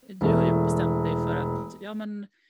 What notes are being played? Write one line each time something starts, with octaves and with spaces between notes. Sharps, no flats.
E1 A3